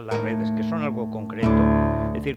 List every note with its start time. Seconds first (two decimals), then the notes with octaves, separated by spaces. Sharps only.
0.11 D#2 A2 A#4
1.43 D2 A2 A3 C#4 D4